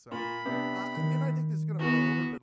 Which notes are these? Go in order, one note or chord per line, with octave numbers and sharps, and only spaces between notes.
A#2 B5
C3 B3 D4
D#3
E2 B3 F#4